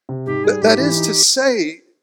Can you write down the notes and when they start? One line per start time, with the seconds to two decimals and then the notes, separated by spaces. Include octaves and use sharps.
0.09 C3
0.26 G#2 G4
0.44 G3 G#4
0.62 G#2 G4
0.79 E3
0.97 D#4